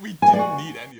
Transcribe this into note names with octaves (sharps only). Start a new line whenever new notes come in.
G#5
D#5
D5
F#4